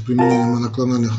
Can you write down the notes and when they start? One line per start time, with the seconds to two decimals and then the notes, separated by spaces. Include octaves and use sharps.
0.18 F4 A#4 A5
0.31 G5